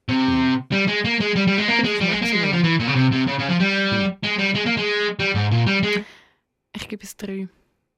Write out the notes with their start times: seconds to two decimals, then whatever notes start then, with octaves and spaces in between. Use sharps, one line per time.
0.09 C3
0.72 G3
0.88 G#3
1.05 A#3
1.20 G#3
1.36 G3
1.47 G3
1.58 G#3
1.68 A#3
1.84 G#3
2.00 G3
2.11 G#3
2.22 A#3
2.32 G#3
2.43 G3
2.53 F3
2.64 E3
2.80 A#2
2.88 C#3
2.95 C3
3.12 C3
3.27 C#3
3.39 C#3
3.49 F3
3.60 G3
4.24 G#3
4.39 G3
4.55 G#3
4.66 A#3
4.77 G#3
5.20 G3
5.35 G#2
5.51 A#2
5.67 G3
5.83 G#3